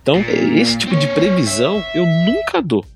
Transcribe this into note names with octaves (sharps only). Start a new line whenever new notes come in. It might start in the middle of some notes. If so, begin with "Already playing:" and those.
A#2
C4 C#5
E5